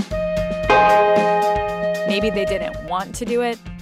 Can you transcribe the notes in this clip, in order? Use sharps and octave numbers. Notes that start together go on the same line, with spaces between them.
D#5
G#4 C5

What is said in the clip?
Maybe they didn't want to do it,